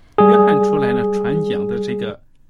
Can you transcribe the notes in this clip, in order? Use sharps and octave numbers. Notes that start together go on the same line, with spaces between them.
G3 G#4